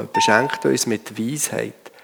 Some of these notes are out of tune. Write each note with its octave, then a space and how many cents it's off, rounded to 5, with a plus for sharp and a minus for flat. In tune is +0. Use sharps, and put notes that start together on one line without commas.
A5 +40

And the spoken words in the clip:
Er beschenkt uns mit Weisheit.